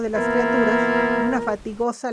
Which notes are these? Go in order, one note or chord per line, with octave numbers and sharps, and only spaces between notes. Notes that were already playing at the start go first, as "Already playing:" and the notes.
E3 A#3 B3 E4 F4 A#4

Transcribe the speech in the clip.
de las criaturas y una fatigosa